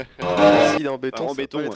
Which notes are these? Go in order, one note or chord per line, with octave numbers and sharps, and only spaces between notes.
F2
G2
A2